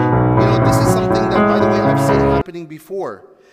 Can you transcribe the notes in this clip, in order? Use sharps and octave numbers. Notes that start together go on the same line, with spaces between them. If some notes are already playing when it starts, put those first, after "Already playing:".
Already playing: G#2 B2
B1
A2
A1
F#3
A2
G#3
A2
C#3
C#2